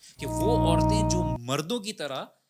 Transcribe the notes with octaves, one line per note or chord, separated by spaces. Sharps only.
A#1 D#4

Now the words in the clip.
کہ وہ عورتیں جو مردوں کی طرح